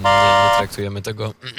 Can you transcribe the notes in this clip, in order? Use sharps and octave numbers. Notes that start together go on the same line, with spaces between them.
D5 F5 A#5 C6